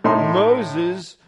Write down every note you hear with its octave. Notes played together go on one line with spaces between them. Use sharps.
A2 D#4 E5 C6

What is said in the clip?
Moses,